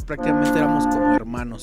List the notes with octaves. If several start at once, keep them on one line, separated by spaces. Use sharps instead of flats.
F3 A#3 D4
F3 A#3 D4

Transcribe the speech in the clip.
prácticamente éramos como hermanos.